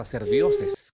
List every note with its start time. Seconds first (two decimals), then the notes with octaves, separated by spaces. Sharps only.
0.25 G#4
0.55 G4